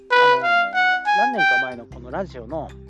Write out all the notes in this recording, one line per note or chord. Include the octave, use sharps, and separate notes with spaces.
B4
F5
F#5
G#5
G5